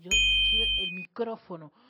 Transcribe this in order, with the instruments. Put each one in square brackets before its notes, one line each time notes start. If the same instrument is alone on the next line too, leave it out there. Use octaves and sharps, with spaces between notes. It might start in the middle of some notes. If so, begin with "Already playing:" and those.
[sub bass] G1 [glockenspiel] D#7 [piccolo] G7